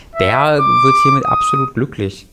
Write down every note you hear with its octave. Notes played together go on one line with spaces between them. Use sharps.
E5
D6
D#6